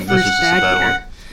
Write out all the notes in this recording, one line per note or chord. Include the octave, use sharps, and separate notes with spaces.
F#5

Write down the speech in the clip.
This was treating. the first bad year.